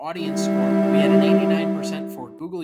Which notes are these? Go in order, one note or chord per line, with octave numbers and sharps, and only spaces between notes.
G3 E4